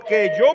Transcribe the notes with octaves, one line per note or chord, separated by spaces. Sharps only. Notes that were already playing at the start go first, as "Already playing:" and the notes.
E5
D#5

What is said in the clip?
que yo